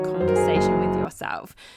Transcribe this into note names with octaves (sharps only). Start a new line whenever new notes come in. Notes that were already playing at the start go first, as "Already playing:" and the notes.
Already playing: D#3 F#3 C#5 D#5
F#2 C5
A#4
G#4
A#4
F#1 G#4